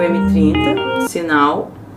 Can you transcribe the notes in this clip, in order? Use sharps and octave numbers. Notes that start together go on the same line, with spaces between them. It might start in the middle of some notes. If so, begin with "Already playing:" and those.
Already playing: A#4
G3
E2
B2
D#4 G#4
G4
A#4
C4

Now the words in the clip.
M30, sinal.